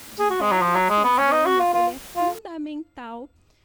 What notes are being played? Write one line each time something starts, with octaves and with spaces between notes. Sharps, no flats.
G#4
F#4
G#3
F#3
F3
F#3
G#3
B3
C#4
D#4
F#4
F4
F4
F4